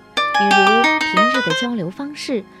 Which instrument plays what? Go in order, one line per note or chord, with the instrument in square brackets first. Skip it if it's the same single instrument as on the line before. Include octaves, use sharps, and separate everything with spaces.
[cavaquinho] D5
G#5
G4
D6
D#4
D#4
D#5
B4
C5